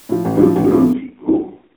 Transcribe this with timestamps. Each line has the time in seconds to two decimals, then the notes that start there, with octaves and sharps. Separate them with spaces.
0.09 A2 F3
0.25 A1
0.40 A2 F3
0.56 A1
0.70 A2 F3